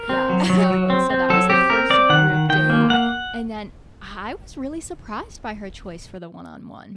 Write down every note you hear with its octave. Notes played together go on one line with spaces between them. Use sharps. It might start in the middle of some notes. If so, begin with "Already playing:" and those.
Already playing: A#4
C4
F#3
F#3
F#3
C4
C4
F#3 A4
C4 G4
C4 A#4
C4 D5
D#3 F#5
D#3
D#3 G5
A#3
A#3 F#5